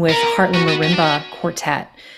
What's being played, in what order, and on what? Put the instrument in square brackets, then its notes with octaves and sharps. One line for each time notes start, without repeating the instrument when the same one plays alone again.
[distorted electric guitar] B3 [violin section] A#4
[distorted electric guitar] C#4 [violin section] F#4
[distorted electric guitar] B3
C#4
D4
C#4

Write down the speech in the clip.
with heartland marimba quartet